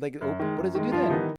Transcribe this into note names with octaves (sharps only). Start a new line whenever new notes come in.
F#2
D#3 G#3
F#2
D#3 G#3
G2 F3 F4
E4
D#3 E3 G3 B3 D#4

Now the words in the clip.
Like, oh, what does it do then?